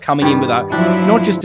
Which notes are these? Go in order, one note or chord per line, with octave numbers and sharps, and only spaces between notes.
G2 D#3 G3
F3 F#3 D4 E4 G4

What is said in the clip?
coming in with a not just